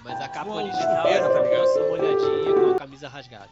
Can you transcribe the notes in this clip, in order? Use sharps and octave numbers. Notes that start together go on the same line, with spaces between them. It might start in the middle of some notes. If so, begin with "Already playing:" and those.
G5
F#5
F#5
E5
D5
C5
D5
C5
A4
G4
A4
G4
F#4